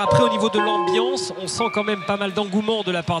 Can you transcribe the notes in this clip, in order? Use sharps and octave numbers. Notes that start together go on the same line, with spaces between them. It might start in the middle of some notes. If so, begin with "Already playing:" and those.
B4 C#5 D5 F#5 A#5 C6
F4 G#5 C6 G#6 E7 G7
F#4
D6 C#7 D7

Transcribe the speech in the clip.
Après, au niveau de l'ambiance, on sent quand même pas mal d'engouement de la part